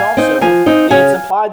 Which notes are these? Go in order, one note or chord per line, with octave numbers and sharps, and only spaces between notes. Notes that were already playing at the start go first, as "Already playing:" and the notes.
Already playing: F5 G#5
C4 D#4
F3 F5 G#5
C4 D#4
C#3 F5 G#5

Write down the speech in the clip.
also, it's implied